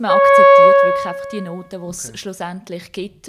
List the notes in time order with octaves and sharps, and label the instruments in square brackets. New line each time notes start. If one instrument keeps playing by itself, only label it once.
[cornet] C#5